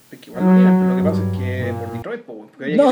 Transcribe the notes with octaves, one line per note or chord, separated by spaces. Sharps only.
F#3
G2
A#2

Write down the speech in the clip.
pues que igual lo tienen, pero lo que pasa es que por Detroit, pues, No,